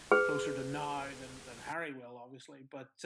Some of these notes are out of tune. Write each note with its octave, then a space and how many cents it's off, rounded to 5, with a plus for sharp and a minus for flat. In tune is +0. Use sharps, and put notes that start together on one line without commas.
G#4 +0 B4 +40